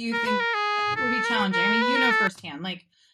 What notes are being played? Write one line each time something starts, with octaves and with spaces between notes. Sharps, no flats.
A#4
B4
A#4
G#4
A4
A#4
B4
A#4
B4
A#4
A4